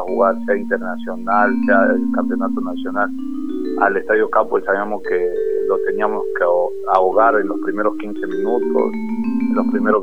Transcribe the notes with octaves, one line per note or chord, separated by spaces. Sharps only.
A#3
A#3
C4
A#3
C4
D4
D#4
F#4
A4
A#4
A4
G4
F#4
D4
D#4
F#4
G4
F#4
A#3
A3
A3
A#3
C4
A#3
A#3
A#3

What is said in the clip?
a jugar, sea internacional, sea el campeonato nacional, al Estadio Capo, sabíamos que lo teníamos que ahogar en los primeros 15 minutos, en los primeros